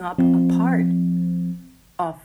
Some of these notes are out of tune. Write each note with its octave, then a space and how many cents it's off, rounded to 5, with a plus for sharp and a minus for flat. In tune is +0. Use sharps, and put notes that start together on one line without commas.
F3 +5 C4 +0